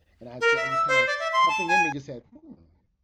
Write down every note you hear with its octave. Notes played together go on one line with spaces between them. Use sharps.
A#4
E5
E6
C5
D5
E5
C6
A5
G#5